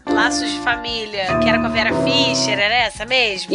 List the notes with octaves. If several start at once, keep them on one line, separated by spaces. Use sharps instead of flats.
D4 F4
D#2 A#2 E5 D#6 A6 D#7
F#2 C3 E3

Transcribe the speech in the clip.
Laços de Família, que era com a Vera Fischer, era essa mesmo?